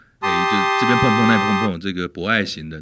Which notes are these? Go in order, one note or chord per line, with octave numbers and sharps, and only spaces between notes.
G4 A5 C6 D#6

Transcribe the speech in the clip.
哎，就这边碰碰那边碰碰，这个博爱型的。